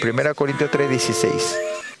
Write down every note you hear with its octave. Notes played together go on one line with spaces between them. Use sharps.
E3 B3
F4 A4
D#5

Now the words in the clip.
Primera Corintios 3.16.